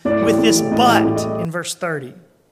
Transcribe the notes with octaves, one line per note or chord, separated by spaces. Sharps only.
A2 D5
A1
A2
A1
A2 D#5
A1
A2
D#5